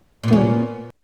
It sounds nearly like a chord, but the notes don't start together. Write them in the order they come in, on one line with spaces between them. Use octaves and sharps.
A#2 B3 C#4